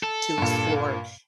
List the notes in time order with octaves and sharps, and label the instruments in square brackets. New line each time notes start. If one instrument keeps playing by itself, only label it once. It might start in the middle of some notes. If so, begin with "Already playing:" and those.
[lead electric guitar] A4
[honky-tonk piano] G2 A#2